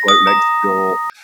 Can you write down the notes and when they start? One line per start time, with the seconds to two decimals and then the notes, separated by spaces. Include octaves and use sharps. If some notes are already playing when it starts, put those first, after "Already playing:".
Already playing: A#6
0.08 D#6
0.27 A#5